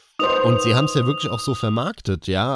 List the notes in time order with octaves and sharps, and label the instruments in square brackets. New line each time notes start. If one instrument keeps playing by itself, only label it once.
[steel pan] D#4 B4 C5 [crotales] D#6 F7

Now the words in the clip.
Und sie haben es ja wirklich auch so vermarktet, ja.